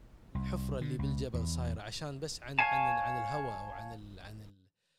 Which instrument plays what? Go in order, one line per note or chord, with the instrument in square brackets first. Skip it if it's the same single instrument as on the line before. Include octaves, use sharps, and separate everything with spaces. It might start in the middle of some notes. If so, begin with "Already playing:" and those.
[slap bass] C2
D3
C#2
E2
[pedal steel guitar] C#5 F5 G#5 A5